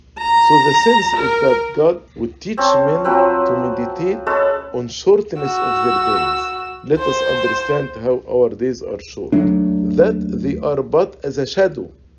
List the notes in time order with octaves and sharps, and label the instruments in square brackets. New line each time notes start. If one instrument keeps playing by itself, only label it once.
[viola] A#5
A#4
[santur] C4 C#4 A5 C6
F3 F#3 C4 B4
G#3 C#4 A4 B4
[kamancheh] F#4 E6
C5
[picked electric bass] D#2 F#3 A3 D4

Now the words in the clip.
So the sense is that God would teach men to meditate on shortness of their days. Let us understand how our days are short. That they are but as a shadow,